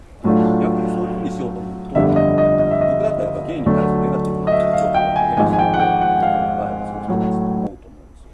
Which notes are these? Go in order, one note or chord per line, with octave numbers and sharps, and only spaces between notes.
A2 F#3 A3 D4 F4
G1 F2 D3 G3 E5
D#5
D#5
D#5
E5
D#5
D2 D3 F#3 A3 D4
D#5
E5
F5
G5
G#5
G#1 G#2 F3 G#5
G#5
G5
F#5
G5
F#5
F5
A2 F#3 A3